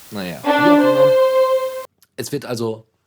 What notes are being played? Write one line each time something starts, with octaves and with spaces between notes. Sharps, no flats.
D4
C5